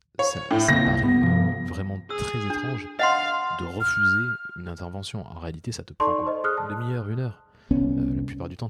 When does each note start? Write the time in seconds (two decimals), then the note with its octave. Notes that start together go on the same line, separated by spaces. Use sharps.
0.19 C#5
0.51 A2
0.68 C#3 A#3 C4 A#6
0.87 C2
1.03 B3
1.22 G2 C3 F3
2.10 G#4 E6
2.50 D4
2.99 D#5 F5 F#5 C6
3.80 F6
6.00 D#4 A4 D5 A5 C6 C#6
6.27 C5 D#5
6.44 G#4 D#6 F6 F#6
6.57 A5
7.71 C2 B3 C#4